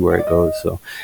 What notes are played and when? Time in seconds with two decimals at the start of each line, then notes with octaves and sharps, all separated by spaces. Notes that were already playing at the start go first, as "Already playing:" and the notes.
0.11 F#5
0.19 D5
0.27 D#5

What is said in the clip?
where it goes. So